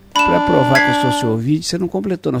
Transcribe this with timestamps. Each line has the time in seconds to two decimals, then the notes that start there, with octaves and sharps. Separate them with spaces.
0.16 D4 B5 E7
0.75 G#6 B6 C7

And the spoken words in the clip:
Para provar que eu sou seu ouvinte, você não completou, não.